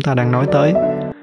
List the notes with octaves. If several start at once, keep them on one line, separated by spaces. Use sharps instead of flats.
D3
F#3
D5
B3
E5
D3